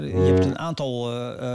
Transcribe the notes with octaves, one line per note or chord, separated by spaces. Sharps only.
F#2